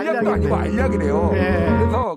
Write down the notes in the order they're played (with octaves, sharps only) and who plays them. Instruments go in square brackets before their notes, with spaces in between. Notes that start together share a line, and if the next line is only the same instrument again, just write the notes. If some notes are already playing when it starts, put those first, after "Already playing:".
Already playing: [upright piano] G#3
G#2
[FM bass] E2
[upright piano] F3
[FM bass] E2 [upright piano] G2
[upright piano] G#3
[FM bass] F2
[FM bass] F#2 [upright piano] C#4
[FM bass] F2
[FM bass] F2 [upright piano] A#3